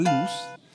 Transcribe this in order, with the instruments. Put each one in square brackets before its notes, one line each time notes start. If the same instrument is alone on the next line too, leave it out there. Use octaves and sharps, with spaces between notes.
[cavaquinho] B4 F5 A5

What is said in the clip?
Luz.